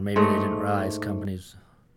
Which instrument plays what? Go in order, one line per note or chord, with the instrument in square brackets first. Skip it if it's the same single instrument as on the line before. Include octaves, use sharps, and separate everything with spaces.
[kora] G#2 A3 C#5 D#5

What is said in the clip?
maybe they didn't realize companies